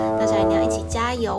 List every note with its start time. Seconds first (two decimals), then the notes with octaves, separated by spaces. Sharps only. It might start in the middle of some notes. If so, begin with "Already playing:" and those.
Already playing: A2
0.17 G2
0.49 E2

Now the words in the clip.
大家一定要一起加油！